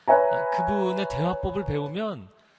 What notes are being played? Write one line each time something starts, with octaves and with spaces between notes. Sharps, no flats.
B4 C#5 E5 G#5 A#5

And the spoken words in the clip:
아, 그분의 대화법을 배우면